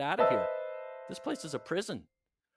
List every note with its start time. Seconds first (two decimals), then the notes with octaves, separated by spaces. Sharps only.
0.18 B4 C5 D#5 E5 A5 E6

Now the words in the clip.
out of here. This place is a prison.